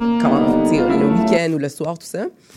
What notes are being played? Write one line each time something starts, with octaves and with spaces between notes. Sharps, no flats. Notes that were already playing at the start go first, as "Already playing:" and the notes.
Already playing: A#3
D3 G3 A#3 B3 D#4
F4
F#2 C#3 F#3 A3 E4